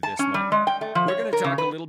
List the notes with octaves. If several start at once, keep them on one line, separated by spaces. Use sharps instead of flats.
A5
C#4
G3
G#3
G5
A3
F3
C#5
A#4
C#3
B4